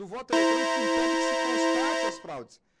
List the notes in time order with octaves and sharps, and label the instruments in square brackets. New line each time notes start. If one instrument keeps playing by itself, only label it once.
[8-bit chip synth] E4 C5 A#5